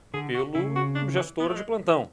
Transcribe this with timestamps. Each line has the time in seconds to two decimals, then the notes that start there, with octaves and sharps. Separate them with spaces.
0.14 D3 G#4
0.35 F#4
0.55 C#3 E4
0.76 F#4
0.95 D4
1.16 E3
1.40 B3
1.49 A3
1.56 G#3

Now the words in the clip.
pelo gestor de plantão.